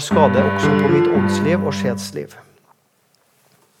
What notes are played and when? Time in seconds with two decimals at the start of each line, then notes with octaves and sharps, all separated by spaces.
0.11 G2
0.37 G2
0.63 D3
0.89 F3
1.15 G2
1.42 G2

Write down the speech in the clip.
skade også på mitt åndsliv og sjelsliv.